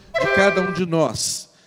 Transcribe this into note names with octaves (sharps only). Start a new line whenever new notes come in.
E5
C5
G4